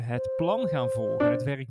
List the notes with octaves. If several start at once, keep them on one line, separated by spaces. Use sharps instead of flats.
C5
D4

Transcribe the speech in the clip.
het plan gaan volgen. En het werkt